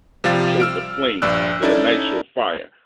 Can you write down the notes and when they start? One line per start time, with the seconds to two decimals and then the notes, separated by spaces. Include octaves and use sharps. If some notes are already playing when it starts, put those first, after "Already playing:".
0.24 C3 F3 G3 F5 A6
0.60 E6 F6 D7
1.22 A#1 G2 D5 E6 F#6
1.62 C#4 D#4 E4 A4 D5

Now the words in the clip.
control the flame that ignites your fire.